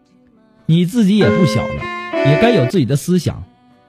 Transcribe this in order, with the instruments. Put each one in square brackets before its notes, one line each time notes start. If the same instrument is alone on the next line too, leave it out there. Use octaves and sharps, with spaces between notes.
[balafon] A3 G#4 [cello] C5
[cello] F4
[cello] D4 F#4 [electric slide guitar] E4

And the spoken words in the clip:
你自己也不小了，也该有自己的思想，